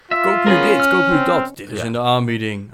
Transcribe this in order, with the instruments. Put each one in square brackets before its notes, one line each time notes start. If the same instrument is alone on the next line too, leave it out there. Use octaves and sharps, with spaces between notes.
[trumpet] F4 [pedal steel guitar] E5
[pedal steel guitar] B3 G#4 A#4 [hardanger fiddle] C#4
[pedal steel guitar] F6
[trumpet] C4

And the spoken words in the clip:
koop nu dit, koop nu dat. Dit is in de aanbieding.